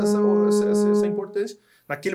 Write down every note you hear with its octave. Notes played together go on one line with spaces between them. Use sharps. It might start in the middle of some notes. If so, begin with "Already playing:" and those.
Already playing: G#3
G#3